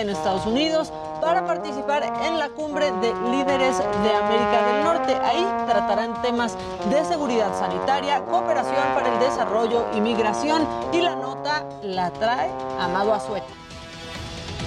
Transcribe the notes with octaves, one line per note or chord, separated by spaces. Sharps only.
D#3
F3
D#3
F3
G#3
A#3
F#3
F#3
G#3
C4
A#3
A#3
A#3
F#3
F3
F#2
F#2
A#2
C3
A#2
F#2
G#2
A#2
A#2
C3
C#3
C#3
C3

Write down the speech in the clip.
en Estados Unidos para participar en la cumbre de líderes de América del Norte. Ahí tratarán temas de seguridad sanitaria, cooperación para el desarrollo y migración. Y la nota la trae Amado Azueta.